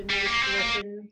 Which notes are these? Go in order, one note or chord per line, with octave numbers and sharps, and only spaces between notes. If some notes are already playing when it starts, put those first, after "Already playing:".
G3
A#3
C4
A#3